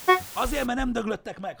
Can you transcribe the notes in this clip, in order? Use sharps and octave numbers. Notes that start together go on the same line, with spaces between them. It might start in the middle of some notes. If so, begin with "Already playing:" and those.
F#4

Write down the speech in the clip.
Azért, mert nem döglöttek meg.